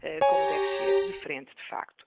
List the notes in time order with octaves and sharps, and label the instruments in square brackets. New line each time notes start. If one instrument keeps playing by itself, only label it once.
[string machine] G4 A#5 [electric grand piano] C#5 G#5